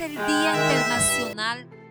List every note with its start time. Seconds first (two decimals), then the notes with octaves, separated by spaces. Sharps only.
0.16 G#3 G5
0.54 D#3 E5
0.94 G2